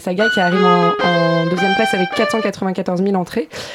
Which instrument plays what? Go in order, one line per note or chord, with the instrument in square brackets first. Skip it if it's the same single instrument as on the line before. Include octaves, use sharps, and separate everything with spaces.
[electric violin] F#6
G#4
C5
G5
D5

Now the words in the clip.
saga qui arrive en, en deuxième place avec 494 000 entrées.